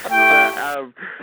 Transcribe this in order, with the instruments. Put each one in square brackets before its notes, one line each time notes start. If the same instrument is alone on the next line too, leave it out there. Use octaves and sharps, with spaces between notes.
[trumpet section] A3 E4 G4 G5